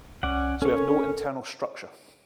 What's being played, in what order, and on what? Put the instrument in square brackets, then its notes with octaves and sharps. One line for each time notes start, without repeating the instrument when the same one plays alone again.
[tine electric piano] C2 [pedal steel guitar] C#4 D5 F#5
[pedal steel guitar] C#4 C#5 [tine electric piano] A4 A#4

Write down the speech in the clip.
So we have no internal structure.